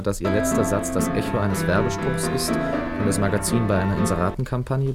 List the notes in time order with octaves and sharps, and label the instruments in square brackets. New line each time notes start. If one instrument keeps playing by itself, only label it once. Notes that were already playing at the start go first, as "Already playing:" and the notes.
[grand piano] F2 E4
C#3 F3 A3
F2
C#3 F3 A3
G2
E3 G3
G2
E3 G3
E2 F4
C#3 E3 A3 E4
E2 D4
C#3 E3 A3
G2
F3 A3
G2
F3 A3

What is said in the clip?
dass Ihr letzter Satz das Echo eines Werbespruchs ist, den das Magazin bei einer Inseratenkampagne